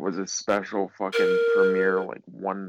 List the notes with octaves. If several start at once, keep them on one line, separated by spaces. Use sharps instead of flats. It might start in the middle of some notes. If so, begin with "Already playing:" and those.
A#4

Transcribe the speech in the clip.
was a special fucking premiere like one